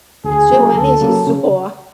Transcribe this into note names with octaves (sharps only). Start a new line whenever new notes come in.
D2 G#4
C#3 F#3 A#3
D2 A4
C#3 F#3 A#3
C#3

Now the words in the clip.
所以我们要练习说。